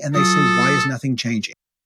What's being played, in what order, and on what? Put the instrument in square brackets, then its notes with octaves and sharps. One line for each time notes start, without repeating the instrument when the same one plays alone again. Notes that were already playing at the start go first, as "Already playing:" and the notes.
[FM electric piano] F#3 F4 [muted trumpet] A4 [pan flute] D#6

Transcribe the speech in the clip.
and they say, why is nothing changing?